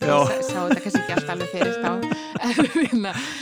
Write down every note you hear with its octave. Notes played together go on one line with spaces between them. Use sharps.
C4
D4
G#4
D3
C#5
A#3
D#4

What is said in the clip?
Já. ég sá, sá þetta kannski ekki allt alveg fyrir þá. En, hérna,